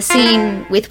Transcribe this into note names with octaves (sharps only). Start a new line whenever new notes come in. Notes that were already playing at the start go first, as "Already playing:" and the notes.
F4
A3
E4
F3